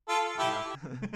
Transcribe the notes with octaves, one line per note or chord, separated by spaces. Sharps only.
F4 A4
E4 G4